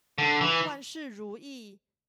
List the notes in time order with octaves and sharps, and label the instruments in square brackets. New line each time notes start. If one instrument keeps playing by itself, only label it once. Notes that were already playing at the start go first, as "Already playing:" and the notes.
[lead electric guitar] D3
E3